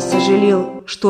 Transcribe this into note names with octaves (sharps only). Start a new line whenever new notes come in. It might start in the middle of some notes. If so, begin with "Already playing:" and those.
Already playing: C2 C3 F3
C4 E4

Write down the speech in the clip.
сожалел, что